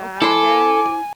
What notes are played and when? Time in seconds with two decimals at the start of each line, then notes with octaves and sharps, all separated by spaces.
0.22 E4 A4 C5 G#5 D6